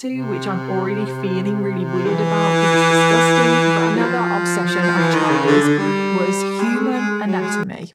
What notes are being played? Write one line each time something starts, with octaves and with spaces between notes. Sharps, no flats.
C3
E3
F#3
F3
F3
F3
E3
D#3
C#3
D3
D3
G3
G#3
A3
G#3
F#3
G#3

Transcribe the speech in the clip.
to, which I'm already feeling really weird about because it's disgusting. But another obsession of Charlie's was human anatomy.